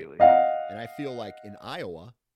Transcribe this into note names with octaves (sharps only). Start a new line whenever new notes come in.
D#5 F5 F#5